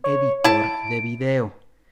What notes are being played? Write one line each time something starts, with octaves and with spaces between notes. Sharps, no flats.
C#5
E4 A5 D7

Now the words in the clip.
editor de video.